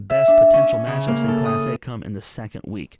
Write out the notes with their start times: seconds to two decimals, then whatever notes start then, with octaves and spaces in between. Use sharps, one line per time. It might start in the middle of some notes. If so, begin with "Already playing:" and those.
0.10 E5
0.28 D4
0.54 C#4
0.87 C#3
1.08 A#3
1.28 A4
1.45 D#6